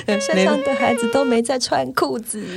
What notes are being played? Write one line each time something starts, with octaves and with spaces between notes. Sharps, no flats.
C#5
C5
C#5
C#5
A#4
A#4